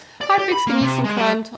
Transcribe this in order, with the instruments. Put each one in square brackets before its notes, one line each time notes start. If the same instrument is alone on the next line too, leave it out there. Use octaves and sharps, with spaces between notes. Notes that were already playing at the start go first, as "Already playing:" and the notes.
[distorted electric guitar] D5
G4
B5
A#3
C3
G#3
G3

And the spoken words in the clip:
halbwegs genießen könnt.